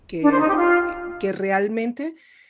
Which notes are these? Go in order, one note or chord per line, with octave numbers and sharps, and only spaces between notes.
D4
C5
D#4
G4
F4